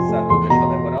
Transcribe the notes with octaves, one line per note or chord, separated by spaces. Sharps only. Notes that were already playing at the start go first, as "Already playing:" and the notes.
Already playing: F2 C3 F3 G#5 C6
A3
E2 C6
B2 A#5